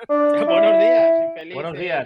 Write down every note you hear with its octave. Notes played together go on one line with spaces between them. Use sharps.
D4
E4